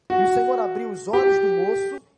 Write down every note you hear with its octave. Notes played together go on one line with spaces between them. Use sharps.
F#4
G4